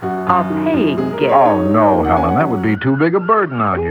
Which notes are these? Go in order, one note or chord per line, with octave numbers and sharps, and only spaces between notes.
F#2 F#4
F#2
D#3
F#2
G#3 G#4
A#4
G#3
C#5
D#4 C#5
D#4
A#3
F#5
C#4 G#5
F#5
F#3